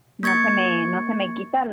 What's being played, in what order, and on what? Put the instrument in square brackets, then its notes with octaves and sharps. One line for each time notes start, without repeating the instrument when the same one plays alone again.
[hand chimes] A#3 C#6 G#6 A6 C#7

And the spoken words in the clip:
No se me no se me quita.